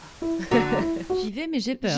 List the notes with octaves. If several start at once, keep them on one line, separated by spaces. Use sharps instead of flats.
E4
D3 F#3 F#4
E4
F#4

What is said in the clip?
Quoi. J'y vais, mais j'ai peur.